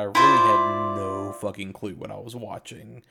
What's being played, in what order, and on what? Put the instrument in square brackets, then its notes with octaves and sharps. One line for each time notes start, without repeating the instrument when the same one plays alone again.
[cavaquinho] E4 F4 C5 D5